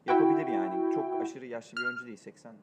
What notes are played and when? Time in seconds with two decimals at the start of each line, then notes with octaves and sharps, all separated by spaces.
0.08 E4 F#4 G5
1.77 F6